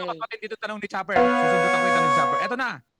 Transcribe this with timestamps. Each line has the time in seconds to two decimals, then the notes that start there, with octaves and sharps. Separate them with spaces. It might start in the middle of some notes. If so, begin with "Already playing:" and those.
1.16 B3 C#5 F5